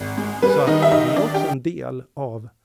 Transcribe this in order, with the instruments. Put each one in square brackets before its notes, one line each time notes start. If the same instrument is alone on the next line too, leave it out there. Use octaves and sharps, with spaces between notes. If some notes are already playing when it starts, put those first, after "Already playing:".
Already playing: [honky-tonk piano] G#1
G#3
G3 B4
D#3 D#4 D#5
E5
D#3 D#4 D#5
D#3 D4 D5
G4 G5